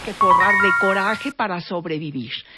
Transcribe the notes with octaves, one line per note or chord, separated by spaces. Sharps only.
C#6
B5
A#6
C#7
F6